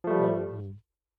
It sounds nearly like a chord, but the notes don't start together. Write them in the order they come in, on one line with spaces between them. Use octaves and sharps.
F3 A3 G3